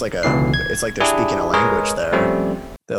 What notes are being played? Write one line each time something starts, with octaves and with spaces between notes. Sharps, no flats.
C#2 B2 D3 E3 C7
G#6
D4 E4 G4 G#4
G#3 G#4 A#4 B4 C#5 D#5
F3 G3 A3 C4 C#4